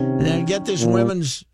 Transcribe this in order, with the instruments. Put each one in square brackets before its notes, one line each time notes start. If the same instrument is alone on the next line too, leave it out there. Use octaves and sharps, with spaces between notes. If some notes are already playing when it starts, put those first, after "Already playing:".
Already playing: [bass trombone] C3 [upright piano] D#3 C#4
[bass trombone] A#2